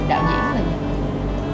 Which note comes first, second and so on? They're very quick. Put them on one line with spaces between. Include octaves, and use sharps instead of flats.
C#6 A5 D5 B4